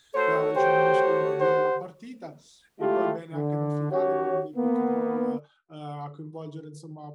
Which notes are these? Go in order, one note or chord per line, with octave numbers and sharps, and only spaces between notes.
A3 F#4 A4 C5 C#5
G4 C5 G5
C5 F#5
G#3 A3 E4 F4 G4
D3
D#3 C#4 F#4 G4 C#5
A#3 B3